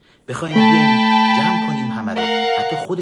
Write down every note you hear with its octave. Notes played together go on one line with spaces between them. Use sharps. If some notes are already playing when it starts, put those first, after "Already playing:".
A3 G5 A5 B5
A#4 F5 F#5